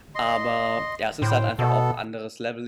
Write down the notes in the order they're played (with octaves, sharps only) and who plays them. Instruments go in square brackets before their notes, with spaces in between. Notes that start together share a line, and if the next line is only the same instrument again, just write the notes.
[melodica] D#5 C6
[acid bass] A2 [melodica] C5 G5
[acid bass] B2 [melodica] B3 A4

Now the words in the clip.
Aber ja, es ist halt einfach auch ein anderes Level.